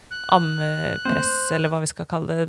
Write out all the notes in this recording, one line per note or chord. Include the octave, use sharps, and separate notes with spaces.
F#6
A3 A#3 C4 C5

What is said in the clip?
ammepresset, eller hva vi skal kalle det.